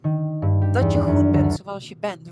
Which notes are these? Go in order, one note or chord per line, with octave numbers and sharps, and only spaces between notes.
D#3
G2
G4
E2
D4
F#2
D2